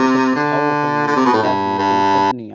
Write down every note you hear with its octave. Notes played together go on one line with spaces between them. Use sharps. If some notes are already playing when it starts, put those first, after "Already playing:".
Already playing: C3
D3
D3
C3
B2
A2
G2
G2